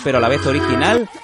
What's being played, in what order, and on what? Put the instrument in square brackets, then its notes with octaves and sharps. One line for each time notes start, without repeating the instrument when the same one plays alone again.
[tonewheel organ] F#2 G#4 G6 [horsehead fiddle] E4
[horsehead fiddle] E4 F#4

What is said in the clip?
pero a la vez original,